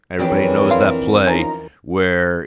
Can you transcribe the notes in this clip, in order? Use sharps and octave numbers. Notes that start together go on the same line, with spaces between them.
F2 E3 D4 G4 G#4 A#4 B4 C#5
F4
F3 C#4 D#4 A#5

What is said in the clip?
Everybody knows that play where